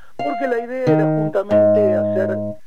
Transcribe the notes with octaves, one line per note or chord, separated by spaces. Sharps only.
F5
D#3
G#2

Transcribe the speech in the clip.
porque la idea era juntamente hacer